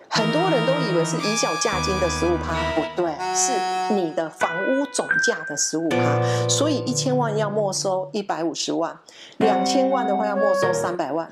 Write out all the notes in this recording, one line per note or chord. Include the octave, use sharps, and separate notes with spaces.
D#3 E3 A#4
G#5 D6
D#2 B3
E4 A#4
F#3
B4
G6
A#2 F3 B3 D5
D3
G3 C4 F#4 F#5
F#5
C#5
D#2 A#2 A#4